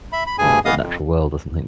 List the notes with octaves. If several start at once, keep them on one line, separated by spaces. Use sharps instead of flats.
E5 B5
B5
D2 G2 G#4 G#5
E3 B3 D#5 F5 D#6
F2